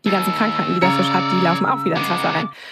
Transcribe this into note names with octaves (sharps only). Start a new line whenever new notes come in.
D#2 E6
C#3 C#5 D5 A#5 C#7
G#3 B3 D6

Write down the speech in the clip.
die ganzen Krankheiten, die der Fisch hat, die laufen auch wieder ins Wasser rein.